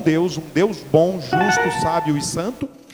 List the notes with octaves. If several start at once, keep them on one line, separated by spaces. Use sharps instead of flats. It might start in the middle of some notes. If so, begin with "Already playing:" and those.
F#4
A5
F#5
A#4
A5